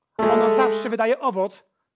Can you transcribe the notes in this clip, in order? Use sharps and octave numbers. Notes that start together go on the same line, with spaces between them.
G#3 A3 A4